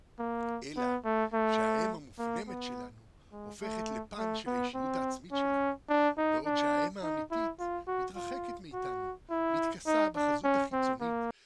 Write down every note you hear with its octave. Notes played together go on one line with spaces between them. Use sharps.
A#3
B3
A3
A3
A#3
B3
G#3
A3
A3
B3
C4
C#4
D4
D#4
D4
D#4
E4
F4
F#4
F4
F#4
E4
D#4
D4
C#4
C4
A#3